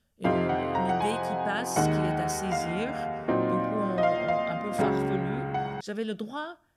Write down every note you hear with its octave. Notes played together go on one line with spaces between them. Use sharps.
F2 C3 F3 C4 D#4 F5
F#5
A#5
F#5
G#5
D#2 D#3 G#3 D#4 F#5
F5
A#2 F#3 C4 D#4
D#5
F5
F5
C#2 C#3 F#3
F#5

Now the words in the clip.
une, idée qui passe, qui est à saisir, donc où on, un peu farfelu. J'avais le droit